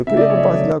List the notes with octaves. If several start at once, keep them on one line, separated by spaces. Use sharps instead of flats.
C#3 E5
D5
D#5
C#5
F#3 A3 D5